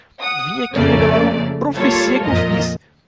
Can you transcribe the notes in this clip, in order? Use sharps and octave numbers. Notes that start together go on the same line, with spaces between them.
F#5 D#6
F2 C#3 A3 A#3 C#4 D5
G3 A#3 F4 A4 C#5
F2 A#2 A#4 D#5